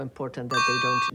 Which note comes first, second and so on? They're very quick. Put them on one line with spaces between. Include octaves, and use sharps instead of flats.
D6 G6 C#6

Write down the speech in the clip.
important that they don't